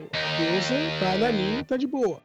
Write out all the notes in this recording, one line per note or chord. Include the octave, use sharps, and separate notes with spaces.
D#2 D#4